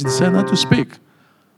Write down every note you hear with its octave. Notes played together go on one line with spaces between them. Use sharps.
C3
C4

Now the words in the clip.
he decided not to speak.